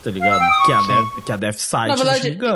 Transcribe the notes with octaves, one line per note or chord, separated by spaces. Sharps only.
F5
E6
G5
D#6
C#6